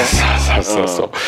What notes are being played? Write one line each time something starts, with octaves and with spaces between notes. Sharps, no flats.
C#2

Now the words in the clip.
そうそうそうそう、